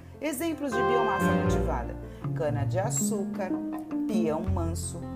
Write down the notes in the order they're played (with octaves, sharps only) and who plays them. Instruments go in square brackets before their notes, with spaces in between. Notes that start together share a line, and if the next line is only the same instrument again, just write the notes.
[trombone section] D#3 F4 G4 [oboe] C5
[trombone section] G2 [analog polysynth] F3 F#3 F4
[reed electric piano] C#3
A#2
C#3
G#3
D#4
D4
A3